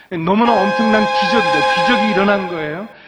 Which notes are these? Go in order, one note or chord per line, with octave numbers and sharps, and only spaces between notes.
C5 G#5